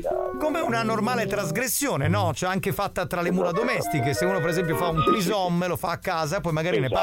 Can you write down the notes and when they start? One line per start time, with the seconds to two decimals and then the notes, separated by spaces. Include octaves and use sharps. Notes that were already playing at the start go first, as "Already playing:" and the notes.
0.11 F#4
0.34 C4
0.69 C3
0.89 G3
1.14 G3
2.04 G#2
3.53 D5 D#5 C#6
3.83 D#4 F5
4.15 B4 D#5
4.71 A3 D4 F#4 G4 A#4
4.95 F#3 A#3 B4 D#6